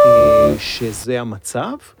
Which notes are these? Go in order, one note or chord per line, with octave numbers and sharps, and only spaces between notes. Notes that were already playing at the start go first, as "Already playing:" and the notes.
Already playing: D5
D2
D2